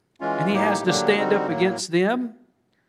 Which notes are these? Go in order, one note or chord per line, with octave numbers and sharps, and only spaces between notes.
E3 G#3 C#4 F4
A2 F#3 A#3 D#4 G4
D3 F#3 A#3 D4 G4
D3 G3 C4 D#4 F#4
A2 F#3 A#3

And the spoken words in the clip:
And he has to stand up against them.